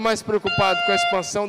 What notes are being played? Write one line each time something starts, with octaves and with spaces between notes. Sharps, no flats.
F5